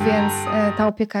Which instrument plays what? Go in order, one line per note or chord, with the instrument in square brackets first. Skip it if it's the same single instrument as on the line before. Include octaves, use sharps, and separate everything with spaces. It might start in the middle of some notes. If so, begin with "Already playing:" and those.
Already playing: [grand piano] G2 D3 G3 G5
A#5
D#6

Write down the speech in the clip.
więc e, ta opieka